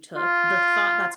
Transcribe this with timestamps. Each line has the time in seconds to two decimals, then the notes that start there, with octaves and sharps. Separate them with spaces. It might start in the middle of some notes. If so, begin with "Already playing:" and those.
0.17 F4